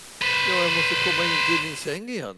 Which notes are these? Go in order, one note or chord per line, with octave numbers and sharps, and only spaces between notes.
B4 C5